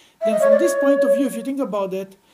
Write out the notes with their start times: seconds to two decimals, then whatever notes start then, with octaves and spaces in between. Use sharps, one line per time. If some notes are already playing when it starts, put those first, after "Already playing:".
0.21 E5
0.31 D#5
0.41 C#5
0.51 D5
0.61 C#5